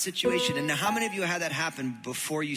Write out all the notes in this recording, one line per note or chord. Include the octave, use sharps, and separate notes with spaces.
B3
G#5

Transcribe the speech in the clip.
situation. And now, how many of you had that happen before you